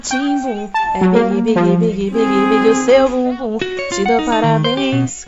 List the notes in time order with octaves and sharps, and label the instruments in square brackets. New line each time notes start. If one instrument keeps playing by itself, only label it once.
[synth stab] G5
A5
F#3
A#3
F3
[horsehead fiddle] C4 G#4
[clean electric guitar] F#4
C#5
F4
F#5
D#4
D#4
D#3
C5
G4
B2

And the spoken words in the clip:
timbum. É big, big, big, big, big o seu bumbum. Te dou parabéns